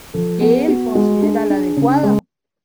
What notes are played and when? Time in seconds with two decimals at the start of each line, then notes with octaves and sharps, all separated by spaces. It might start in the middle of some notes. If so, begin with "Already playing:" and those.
0.14 F3 A4
0.41 B3 G#4
0.68 B3 F#4
0.95 G#3 F#4
1.22 D4 G#4
1.50 D4
1.77 C#3
2.03 G#3